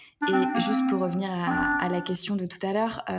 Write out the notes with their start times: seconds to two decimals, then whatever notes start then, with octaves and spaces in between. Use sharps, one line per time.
0.22 D4
0.33 C4
0.54 A#3
0.65 C4
1.47 C4
1.50 D4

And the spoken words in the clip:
Et juste pour revenir à, la question de tout à l'heure,